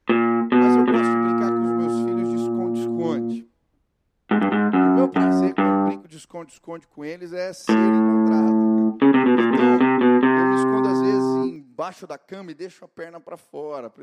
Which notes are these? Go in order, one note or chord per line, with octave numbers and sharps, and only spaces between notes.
A#2
B2
B2
A#2
G#2
G2
G#2
F#2
F#2
G2
A2
C#3
C3
B2
A#2
C3
B2
C3
B2
C3